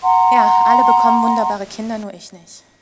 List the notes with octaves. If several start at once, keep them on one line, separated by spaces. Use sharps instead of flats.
F#5 A#5 C6